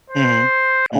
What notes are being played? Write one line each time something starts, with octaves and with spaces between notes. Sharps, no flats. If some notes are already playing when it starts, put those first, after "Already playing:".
C5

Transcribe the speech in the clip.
Mhm. Mhm.